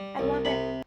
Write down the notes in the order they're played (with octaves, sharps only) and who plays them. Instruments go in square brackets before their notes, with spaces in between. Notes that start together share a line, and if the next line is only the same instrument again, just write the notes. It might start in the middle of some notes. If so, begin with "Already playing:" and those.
Already playing: [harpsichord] G3
C2
C3 B5